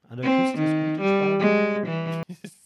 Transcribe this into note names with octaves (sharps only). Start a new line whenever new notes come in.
C4
D#3
G3
G#3
E3